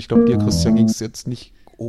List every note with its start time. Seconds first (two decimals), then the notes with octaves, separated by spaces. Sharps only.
0.15 A#3
0.34 G#2
0.51 E2
0.67 A2